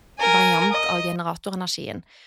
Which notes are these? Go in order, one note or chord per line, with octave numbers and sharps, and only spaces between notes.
A#4 G#5
D#5